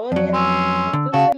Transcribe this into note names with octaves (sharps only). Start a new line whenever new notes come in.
F2 F#3 D5
C#4 C6 E6
D3
C#3 F#4 F5 A5